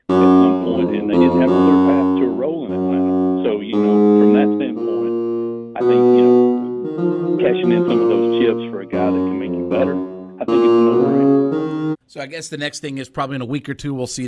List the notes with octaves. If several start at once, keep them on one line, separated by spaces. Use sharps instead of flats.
F#2
F2
F2
G#2
F2
F2
F#2
F#2
G#2
A#2
B2
D#3
F3
D#3
F3
F#3
F3
A#2
F#2
F2
F#2
A#2
B2
C#3
D#3